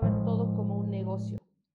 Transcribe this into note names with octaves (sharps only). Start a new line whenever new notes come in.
A2 F3 G#3